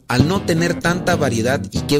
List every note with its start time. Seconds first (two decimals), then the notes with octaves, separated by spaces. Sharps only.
0.19 G2 C#3 F#3 A3
0.35 E2 G#2 B2
0.55 E1 F2 A2 C4
0.85 D#1 A1 D3
1.13 F#2 A2 B3
1.75 D#2 B2 D#3